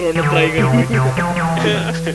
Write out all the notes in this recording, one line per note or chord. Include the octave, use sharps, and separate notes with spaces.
E3
D3
C3
C3
F3
F3
E3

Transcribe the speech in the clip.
Chrono Trigger, güey.